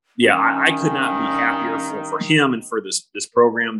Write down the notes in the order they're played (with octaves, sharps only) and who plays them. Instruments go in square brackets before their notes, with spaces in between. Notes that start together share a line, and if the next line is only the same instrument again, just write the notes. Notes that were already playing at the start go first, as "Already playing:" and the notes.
[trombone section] G2 D#3 [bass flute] C#4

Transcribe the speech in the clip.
yeah, I, I, could not be happier for, for him and for this this program